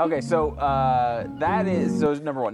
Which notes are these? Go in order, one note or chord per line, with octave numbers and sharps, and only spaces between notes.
C#3 A#3
C#2
C#3 A#3
G#2
G#3
C#4
G#2 F#3
G#3 A#3 C#4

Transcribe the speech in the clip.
okay, so uh, that is so number one.